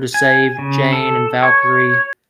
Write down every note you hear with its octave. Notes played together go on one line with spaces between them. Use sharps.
G#5
C#3
A4
C#5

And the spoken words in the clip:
to save Jane and Valkyrie,